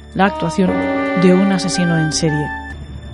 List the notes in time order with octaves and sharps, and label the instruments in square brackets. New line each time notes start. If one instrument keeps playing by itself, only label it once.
[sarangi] D#4
[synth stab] F#2 [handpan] C#4 [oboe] D4 [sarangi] G4
[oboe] G5
A5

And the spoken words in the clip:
la actuación de un asesino en serie.